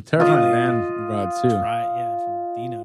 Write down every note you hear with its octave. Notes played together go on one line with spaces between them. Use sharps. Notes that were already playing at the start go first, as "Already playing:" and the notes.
F4 D#5